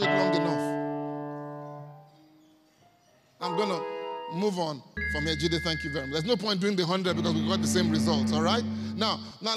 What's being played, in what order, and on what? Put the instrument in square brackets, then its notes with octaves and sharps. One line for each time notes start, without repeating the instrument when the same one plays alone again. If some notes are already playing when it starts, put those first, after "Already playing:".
[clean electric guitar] D3 E5
[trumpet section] E4 G#4 [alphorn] B4 [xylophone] A5 C6 D#6 [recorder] A#5
[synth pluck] D#2 G#3 B6 [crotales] G#6 C7
[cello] D2 G2